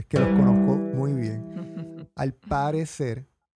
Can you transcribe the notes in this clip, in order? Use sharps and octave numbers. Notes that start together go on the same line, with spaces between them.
E3 G3